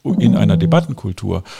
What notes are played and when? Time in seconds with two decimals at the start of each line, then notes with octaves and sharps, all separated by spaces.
0.09 F3
0.18 E3
0.26 F#3
0.35 E3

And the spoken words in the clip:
in einer Debattenkultur.